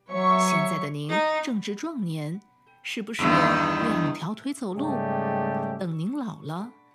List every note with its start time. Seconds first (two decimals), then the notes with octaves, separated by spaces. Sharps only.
0.11 F#3 C#5 E5 C#6 C#7
1.09 D#4
3.19 E2 G2 D#3
4.75 G#2 C#3 G3 A3 G4 G#4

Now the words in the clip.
现在的您正值壮年，是不是用两条腿走路？等您老了，